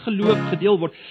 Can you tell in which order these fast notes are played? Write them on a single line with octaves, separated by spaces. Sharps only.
F3 G#3 C#3